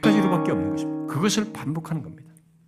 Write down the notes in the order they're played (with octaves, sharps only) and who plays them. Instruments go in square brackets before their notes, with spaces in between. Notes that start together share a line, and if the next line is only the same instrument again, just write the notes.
[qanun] D#3 C#4 C#6 D6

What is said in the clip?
가지로밖에 없는 것입니다. 그것을 반복하는 겁니다.